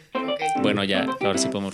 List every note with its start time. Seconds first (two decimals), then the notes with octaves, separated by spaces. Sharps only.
0.15 A2 A3 C4 C5
0.28 D5
0.42 G5
0.55 D3 G3 C4
0.94 C3 A3 C4 D5
1.08 C5
1.21 G4
1.34 C3 G3 C4 E4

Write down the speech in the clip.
ok. Bueno, ya, ahora sí podemos